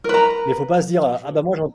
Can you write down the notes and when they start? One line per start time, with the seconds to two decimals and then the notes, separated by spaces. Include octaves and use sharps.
0.04 A#4
0.09 B4
0.14 A#5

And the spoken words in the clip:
Mais il faut pas se dire, ah bah moi,